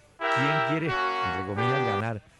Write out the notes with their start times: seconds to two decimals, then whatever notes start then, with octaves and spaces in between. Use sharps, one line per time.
0.20 E4 G4 A#4 E5 G5
0.87 A#3 C#4 F#4
1.55 B3 D4 G4